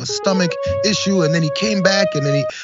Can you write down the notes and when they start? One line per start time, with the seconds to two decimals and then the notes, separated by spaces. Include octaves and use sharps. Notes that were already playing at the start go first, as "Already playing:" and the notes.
0.09 G#4
0.23 A4
0.37 B4
0.49 C#5
1.84 D#5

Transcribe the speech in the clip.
a stomach issue, and then he came back, and then he